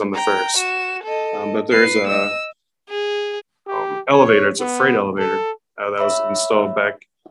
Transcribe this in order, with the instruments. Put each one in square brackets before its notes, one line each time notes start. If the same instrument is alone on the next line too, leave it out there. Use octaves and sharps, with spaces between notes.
[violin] G5 A#5
F#4 E7
A4 D#5
B4 C7
D#5 E6
[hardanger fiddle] G#4
[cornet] G4
C#5
B3
A4
[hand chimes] C#5 E5 B5 E6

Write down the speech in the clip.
on the first. Um, but there's a um, elevator. It's a freight elevator uh, that was installed back